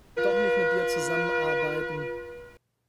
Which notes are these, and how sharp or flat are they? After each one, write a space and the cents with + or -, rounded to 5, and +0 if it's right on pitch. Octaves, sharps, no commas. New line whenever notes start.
F4 +0 B4 -40